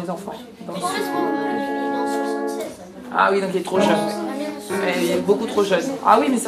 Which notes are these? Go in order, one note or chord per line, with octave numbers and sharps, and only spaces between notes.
C#4 A#4
D#3 A3 G#4
A3 F4
G#3 E4 G#4 C#5
F#3 G3 F#4 G4